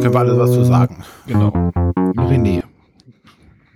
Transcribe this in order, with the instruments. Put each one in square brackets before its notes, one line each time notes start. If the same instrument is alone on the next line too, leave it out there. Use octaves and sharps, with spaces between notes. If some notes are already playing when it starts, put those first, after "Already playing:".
Already playing: [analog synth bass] B2
G#2
F2
F2
F#2
F2